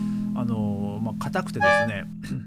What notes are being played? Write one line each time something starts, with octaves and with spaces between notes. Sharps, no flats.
D5 G#5 D6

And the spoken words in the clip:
あのまあ、硬くてですね